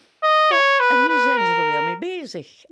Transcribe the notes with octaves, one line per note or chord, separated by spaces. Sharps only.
D#5
C#5
B4
B4
A#4